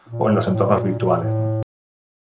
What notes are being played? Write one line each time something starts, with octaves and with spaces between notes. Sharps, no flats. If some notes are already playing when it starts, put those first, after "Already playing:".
A#2
A2
A#2
A2
A#2
A#2
A#2
A2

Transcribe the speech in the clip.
o en los entornos virtuales.